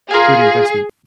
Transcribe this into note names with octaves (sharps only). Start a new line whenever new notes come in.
F4 G#4 A#4 F5 G#5